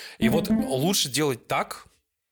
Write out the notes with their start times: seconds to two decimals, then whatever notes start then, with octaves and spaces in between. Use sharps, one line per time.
0.22 A3
0.31 G#3
0.40 F#3
0.50 A3
0.59 C4